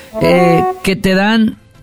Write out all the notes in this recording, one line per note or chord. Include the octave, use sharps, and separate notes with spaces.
A3
E4
C4
F#4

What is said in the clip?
eh, que te dan